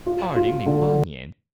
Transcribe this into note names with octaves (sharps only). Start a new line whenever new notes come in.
F4
F4
D3